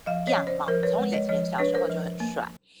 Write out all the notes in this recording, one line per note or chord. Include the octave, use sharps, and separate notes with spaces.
F3 D#5 F5
C#5 D#5
C#4
C5 D5
F3 A#4 C5
B4 C#5
G#3
C#5 D#5
F3 C#5 D#5
D4 B4 C#5
A#4 C5
F3
A#3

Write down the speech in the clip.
样貌，从以前小时候就很帅。